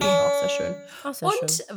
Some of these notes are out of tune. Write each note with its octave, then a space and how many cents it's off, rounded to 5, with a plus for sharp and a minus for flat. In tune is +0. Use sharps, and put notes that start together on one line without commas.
C#4 +45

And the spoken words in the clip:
Das war auch sehr schön. Auch sehr und schön.